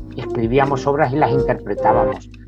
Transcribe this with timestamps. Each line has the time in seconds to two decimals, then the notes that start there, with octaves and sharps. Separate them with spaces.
0.20 F4
0.51 C2 A#2 G3 C4 D#4 G4
1.15 C2 A#2 A#3 F4 A#4
1.78 C2 C3 F3 D#4 G4 C5